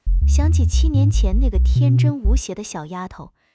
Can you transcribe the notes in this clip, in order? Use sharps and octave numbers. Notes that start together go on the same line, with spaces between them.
F1
C#2
E2
B1
G#2
G#1
G#1
B1
B2
A1